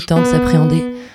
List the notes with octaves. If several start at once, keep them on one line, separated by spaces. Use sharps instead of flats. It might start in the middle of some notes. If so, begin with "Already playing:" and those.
B3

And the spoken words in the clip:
temps de s'appréhender?